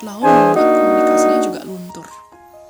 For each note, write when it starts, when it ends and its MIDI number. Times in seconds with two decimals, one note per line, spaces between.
0.23 0.51 52
0.23 0.51 62
0.23 0.51 68
0.23 0.51 72
0.23 0.51 80
0.54 1.58 58
0.54 1.58 62
0.54 1.58 63
0.54 1.58 66